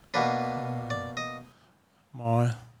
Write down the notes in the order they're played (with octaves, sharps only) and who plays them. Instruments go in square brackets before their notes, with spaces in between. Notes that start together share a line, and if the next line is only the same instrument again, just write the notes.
[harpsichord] B2 A#3 D4 B4
D5
D#5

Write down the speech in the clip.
Nei.